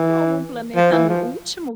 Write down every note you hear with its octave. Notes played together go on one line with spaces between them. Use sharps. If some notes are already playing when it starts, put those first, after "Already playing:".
Already playing: E3
F3
E3
F3